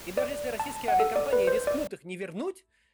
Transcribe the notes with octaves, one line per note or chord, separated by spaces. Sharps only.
D5
A5
F#5
A4
D5
B4
C5
D5